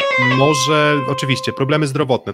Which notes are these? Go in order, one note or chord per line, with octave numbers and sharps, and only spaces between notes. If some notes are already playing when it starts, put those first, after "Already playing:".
C#5
C5
B4
C5